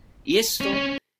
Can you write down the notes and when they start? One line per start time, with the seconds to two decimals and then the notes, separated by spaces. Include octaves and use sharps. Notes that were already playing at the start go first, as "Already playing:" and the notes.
0.61 C#4
0.74 C#4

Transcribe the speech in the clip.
Y esto